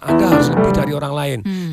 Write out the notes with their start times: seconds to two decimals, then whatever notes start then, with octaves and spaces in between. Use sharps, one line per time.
0.08 E2 E4
0.32 F1 D4
0.57 G3 A3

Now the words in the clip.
Anda harus lebih dari orang lain. Hmm.